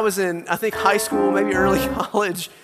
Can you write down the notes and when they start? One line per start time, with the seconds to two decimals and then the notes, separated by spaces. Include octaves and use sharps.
0.73 A3 A#5 A6
1.11 F3 C4 D4
1.53 C2 F#2 C#3 C4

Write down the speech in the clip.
was in, I think, high school, maybe early college.